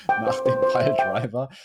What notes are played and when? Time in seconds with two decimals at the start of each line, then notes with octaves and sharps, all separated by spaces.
0.09 G5
0.27 C5
0.46 C5
0.62 C5
0.81 E5
0.99 G5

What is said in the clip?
nach dem Piledriver.